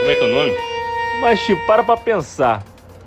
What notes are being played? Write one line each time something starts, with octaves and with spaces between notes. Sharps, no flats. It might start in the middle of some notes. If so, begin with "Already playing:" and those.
Already playing: B4
A#4